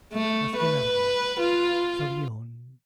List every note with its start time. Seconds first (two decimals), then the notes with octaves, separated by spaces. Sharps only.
0.13 A3
0.58 B4
1.41 F4